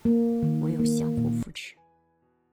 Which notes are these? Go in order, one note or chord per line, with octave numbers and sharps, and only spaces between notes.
A#3
D#3
A#3
A#2